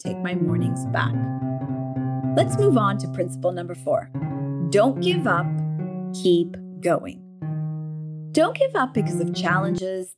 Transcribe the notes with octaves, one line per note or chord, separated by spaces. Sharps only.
F#3
F3
A#2
C3
A#2
C#3
C3
C3
C#3
C3
C3
C3
A#2
C3
C#3
D#3
C#3
F3
D#3
C#3
D#3
F#3
D#3
D#3
F3
F#3
D#3
F3